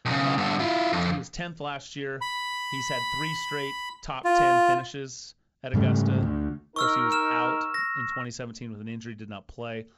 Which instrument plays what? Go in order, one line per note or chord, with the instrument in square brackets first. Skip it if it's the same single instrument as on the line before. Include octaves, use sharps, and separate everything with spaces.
[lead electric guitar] B1 C#3
G2 D3
E4 F4
F2
[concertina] B5
F4
[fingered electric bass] G#2 C#3 G3 A3
D2
[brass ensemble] D#4 A#4 [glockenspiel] C#6 E6 F6
[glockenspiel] F6 E7
A#6